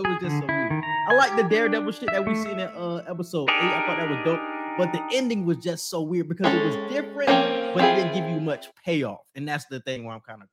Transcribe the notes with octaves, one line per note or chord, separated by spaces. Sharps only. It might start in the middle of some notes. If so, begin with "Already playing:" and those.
G#4
D3
E4
D#3
A#5
G#5
G4
D4
E5
A3
E5
D4 D#4 G4 G#4 A#4
G#3 C#4 A4
F3 F#3 A#3 C4 C#4
C4 E4 F4 G#4